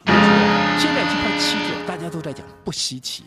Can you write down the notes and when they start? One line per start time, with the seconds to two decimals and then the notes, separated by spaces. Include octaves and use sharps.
0.08 F2 C#3 G#3 D4 A#5